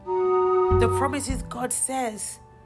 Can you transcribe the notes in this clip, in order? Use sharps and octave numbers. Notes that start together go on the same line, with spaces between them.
F#4 A#5 D#6
F#2
E3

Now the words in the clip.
The promises God says